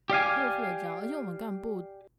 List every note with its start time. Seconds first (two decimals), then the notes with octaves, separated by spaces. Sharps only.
0.10 G4 D5 F5 G#5